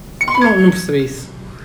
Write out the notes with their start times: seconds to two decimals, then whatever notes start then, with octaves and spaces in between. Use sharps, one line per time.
0.21 C#7
0.28 C6
0.35 B5
0.41 G#6